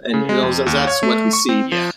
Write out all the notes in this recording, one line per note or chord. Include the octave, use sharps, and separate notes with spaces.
C#3
G#3
F2
D#2
C#5
A3
C#6
C4
F3